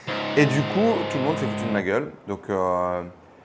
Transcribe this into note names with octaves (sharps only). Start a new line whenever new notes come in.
C#2 G#2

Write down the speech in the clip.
Et du coup, tout le monde s'est foutu de ma gueule. Donc euh,